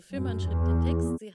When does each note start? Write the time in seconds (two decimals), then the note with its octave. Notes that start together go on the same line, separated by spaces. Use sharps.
0.14 F#2
0.45 E2